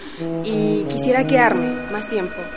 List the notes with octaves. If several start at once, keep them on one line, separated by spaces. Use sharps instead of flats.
E3
D#3
C#3
D#3
B3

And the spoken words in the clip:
Y quisiera quedarme más tiempo.